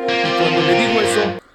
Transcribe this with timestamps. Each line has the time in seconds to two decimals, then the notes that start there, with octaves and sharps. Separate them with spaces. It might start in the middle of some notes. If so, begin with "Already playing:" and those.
Already playing: C4 F4 A#4
0.09 A#3
0.25 G3
0.41 F3
0.57 D3
0.72 C3
0.88 A#2
1.04 G2